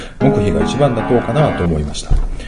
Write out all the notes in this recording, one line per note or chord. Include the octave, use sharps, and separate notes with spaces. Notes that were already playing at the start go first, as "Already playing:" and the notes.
C#3 G#3
E2
C#2
C#2